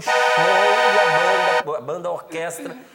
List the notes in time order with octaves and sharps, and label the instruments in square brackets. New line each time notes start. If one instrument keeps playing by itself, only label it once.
[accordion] B4 D#5 F#5 G5 A5 A#5